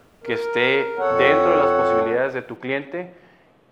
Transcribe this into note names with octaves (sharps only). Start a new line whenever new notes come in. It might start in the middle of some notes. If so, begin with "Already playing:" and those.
A#4
F2 A4 C#5 F#5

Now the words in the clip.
que esté dentro de las posibilidades de tu cliente